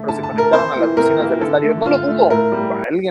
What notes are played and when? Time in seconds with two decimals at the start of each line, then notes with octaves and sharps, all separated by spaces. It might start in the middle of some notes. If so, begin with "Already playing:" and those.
Already playing: A3
0.08 D3 A5
0.23 A5
0.31 A3
0.38 A#4
0.52 C3 C5
0.75 E3 A#3
0.97 C3 A#4
1.19 E3 A#3
1.41 D3 A4
1.63 A3
1.86 D3 F4
2.08 A3
2.30 A2 A#4
2.52 G3 A#3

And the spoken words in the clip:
pero se conectaron a las bocinas del estadio. No lo dudo. Alguien